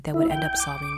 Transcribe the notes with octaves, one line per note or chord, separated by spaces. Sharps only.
E4
G5
D6